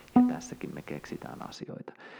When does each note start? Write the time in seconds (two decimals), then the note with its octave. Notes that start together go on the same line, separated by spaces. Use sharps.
0.16 B3